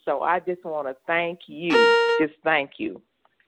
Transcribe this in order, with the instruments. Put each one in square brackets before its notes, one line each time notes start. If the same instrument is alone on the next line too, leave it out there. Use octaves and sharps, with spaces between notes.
[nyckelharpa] A#4